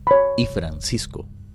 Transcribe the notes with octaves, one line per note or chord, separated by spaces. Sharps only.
C#5 B5